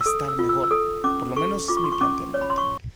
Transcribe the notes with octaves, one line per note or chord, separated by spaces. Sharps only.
E6
A4 D#6
E6
F4
E6
E6
A4 D#6
C#4 D6
A4 C#6
F4 D6
C#6
C6
C#6
C#4 D6
C#5
B5
C6
C#6